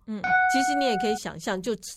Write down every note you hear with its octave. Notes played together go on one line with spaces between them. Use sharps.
F#5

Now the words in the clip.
嗯，其实你也可以想象，就